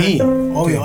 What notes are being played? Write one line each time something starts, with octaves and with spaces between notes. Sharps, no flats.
C4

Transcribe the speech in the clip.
Sí, obvio.